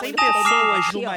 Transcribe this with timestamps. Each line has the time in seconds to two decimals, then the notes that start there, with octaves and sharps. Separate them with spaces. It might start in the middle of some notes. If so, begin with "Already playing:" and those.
0.17 G#5 A5 D#6 A#6 E7 F7
0.45 D6 F6 C7 E7 F7